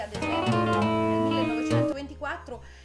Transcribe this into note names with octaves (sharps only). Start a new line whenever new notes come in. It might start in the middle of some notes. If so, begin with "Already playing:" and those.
F#2
G2 D#4
E4
A#2 F#4
A2 F4
F4
G#2
A2 E4
E4
D#4
A#2